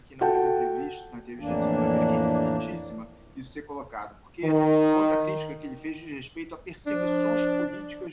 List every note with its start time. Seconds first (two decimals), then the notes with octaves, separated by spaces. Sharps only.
0.21 F#4 A4 F#5 G5 A5
1.39 F2 A2 E3 A#3 D4
4.44 D#3
6.87 F3 D4